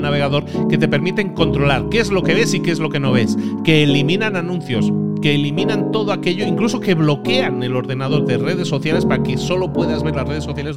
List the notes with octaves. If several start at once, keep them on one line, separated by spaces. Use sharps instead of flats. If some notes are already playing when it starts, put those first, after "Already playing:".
Already playing: F2 D3 F#3 A3 D4
D#3 F#3 A3
C#2 C3 D#3 G#3
D#3 G#3 C#4 F4
G#2 F3 A3 C#4
C#3 F#3 B3
G#2 D#3 G#3
D3 G3 C4 D#4 G#4
B2 G#3 B3 E4
B2 G#3 C#4 F#4
C#3 E3 G#3 C4
D2 C#3 F#3 A#3
D#2 C#3 F3 A#3 D4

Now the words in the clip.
navegador que te permiten controlar qué es lo que ves y qué es lo que no ves, que eliminan anuncios, que eliminan todo aquello, incluso que bloquean el ordenador de redes sociales para que solo puedas ver las redes sociales